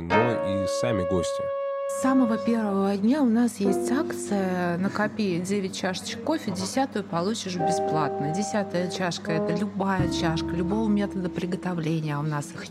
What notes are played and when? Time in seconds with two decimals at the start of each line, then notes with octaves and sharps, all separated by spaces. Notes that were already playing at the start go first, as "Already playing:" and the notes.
0.10 A#3 D#4 A4 C#5
3.65 B3 F4
7.59 G4 D#5
9.26 G#3
9.99 D#2 D3 A#3 C4 D4 E4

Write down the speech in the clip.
но и сами гости. С самого первого дня у нас есть акция «Накопи 9 чашечек кофе, десятую получишь бесплатно». Десятая чашка– это любая чашка, любого метода приготовления, а у нас их